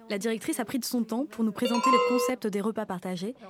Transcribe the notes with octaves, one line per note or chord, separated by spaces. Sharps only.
C5
B5
C6
B4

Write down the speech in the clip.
La directrice a pris de son temps pour nous présenter le concept des repas partagés